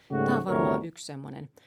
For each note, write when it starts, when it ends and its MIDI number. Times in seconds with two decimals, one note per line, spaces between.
0.11 0.38 44
0.11 0.38 49
0.11 0.38 55
0.11 0.38 57
0.11 0.38 66
0.48 0.75 31
0.48 0.75 38
0.48 0.75 45
0.48 0.75 48
0.48 0.75 70
0.48 0.75 73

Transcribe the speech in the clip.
Tämä on varmaan yksi semmoinen,